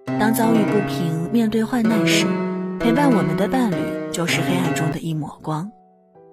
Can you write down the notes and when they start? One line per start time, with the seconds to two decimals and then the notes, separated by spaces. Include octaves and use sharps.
0.07 C3
0.43 E3
0.55 D#3
0.68 C#3
1.84 F#3
1.90 E3
2.11 G#3
2.20 F#3
2.80 E3
2.96 E3
3.12 F#3
3.72 D#3
4.28 C3
4.33 C#3
4.48 C3
4.64 C#3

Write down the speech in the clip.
当遭遇不平、面对患难时。陪伴我们的伴侣就是黑暗中的一抹光。